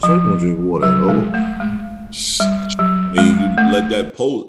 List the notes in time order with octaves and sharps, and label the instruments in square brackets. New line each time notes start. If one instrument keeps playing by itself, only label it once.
[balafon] F3
F#3
G#3
A3
G#3
G3
F#3
G#3
A3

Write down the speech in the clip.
Some people don't drink water at all. I mean, you let that post.